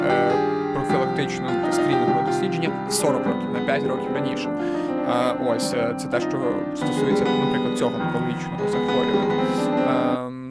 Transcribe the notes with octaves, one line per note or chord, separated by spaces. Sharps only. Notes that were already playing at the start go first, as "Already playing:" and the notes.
Already playing: G2 D#3 D4 F4
G4
G#4
C2 C3 F3 G4
F4
D#4
F4
D#4
G4
C2 C3 D#3 G4
F4
G3
G#3
D4
C4
G#3
G2 F3 B3
G#3
B3
G#3
G3
B3
C4
D4
D2 D3 F3 D4
F4
D#4
C4
D4
C4
D4
C4
D4
C4
D4
C4
G2 D#3 D4
C4
F4
D#4
D4
D#2 D3 F3 B3
G#3
G3
B3
F2 D#3
G#3
B3
B3
G#3
G3
F2 D#3 G#3
B3
C4
D4
D4
C4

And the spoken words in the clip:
Е, Профілактичне ну, та скринінгове дослідження в 40 років, на 5 років раніше. А, ось е, це те, що стосується, наприклад, цього онкологічного захворювання. А,